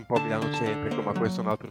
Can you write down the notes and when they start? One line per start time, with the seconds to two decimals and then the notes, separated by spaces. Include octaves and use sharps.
0.16 D3 A5
0.42 D3
0.54 A5
0.66 D3
0.91 A#3 C5
1.15 F#3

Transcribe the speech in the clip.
un po' milano-centrico, ma questo è un altro